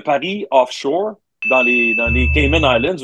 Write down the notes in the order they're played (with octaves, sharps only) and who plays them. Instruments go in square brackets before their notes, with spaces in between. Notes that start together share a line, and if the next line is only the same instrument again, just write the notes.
[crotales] E7
[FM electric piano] D2 B2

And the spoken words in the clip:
pari offshore dans les, Cayman Islands